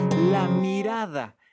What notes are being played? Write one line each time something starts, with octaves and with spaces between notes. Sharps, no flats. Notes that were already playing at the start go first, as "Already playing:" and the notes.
Already playing: F2 C#3 F#3
C4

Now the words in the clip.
La mirada